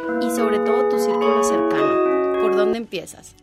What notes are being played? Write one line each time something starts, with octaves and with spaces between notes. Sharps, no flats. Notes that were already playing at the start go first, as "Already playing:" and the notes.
Already playing: E4 B4 B5
A#3
G#4
G#4
A#3
B5
G#4 C#5 C#6
E4
F#4 D#5 D#6
C#4
F#4